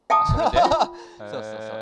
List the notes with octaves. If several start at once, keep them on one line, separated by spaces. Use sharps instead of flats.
E5 G5 A5 A#5 D6 D#6
F4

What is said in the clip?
あそれで？そうそうそう。